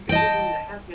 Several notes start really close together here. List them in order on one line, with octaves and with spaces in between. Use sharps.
G5 D#5 A5